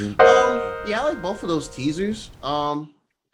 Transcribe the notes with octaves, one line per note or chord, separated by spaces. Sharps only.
A#4 C5 D#5 F#5